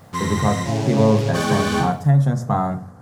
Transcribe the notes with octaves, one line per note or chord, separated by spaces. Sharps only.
F2 C6 A#6 B6
A2 C#3
E2 G#3 G5 C#6 F#6 A6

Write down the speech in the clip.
is because people's attention, attention span